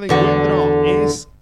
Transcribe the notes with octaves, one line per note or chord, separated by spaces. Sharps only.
E2 D3 F#4